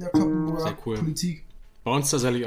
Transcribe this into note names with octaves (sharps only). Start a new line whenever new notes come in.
D#3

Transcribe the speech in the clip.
der Kloppenburger cool. Politik. Bei uns tatsächlich